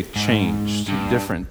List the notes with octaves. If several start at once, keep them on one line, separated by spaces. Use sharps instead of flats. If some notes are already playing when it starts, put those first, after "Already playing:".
G#2
G2